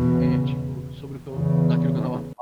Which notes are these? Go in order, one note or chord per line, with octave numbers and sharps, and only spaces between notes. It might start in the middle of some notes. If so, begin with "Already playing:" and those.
Already playing: E2 B2
C#3
E2 C#3